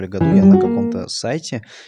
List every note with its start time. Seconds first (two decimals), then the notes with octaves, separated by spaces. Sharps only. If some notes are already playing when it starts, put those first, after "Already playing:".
0.21 E3
0.31 G3
0.42 G3
0.53 F#4
0.64 A#3